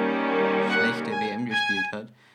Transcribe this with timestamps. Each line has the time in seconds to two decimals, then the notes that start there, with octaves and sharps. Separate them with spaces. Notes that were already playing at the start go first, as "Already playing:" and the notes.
Already playing: D#3 G3 A#3 C#4
0.69 F#5
1.11 G#5
1.52 G#5